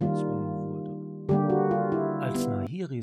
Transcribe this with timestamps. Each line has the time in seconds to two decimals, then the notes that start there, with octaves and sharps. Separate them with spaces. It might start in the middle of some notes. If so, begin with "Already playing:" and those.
0.01 D#3 G3 A#3 F4
1.29 D3 G3 A#3 G4
1.50 F#4
1.71 F4
1.92 E4
2.35 B3